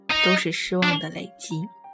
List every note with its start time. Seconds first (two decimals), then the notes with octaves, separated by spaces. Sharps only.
0.11 D#4
0.83 D4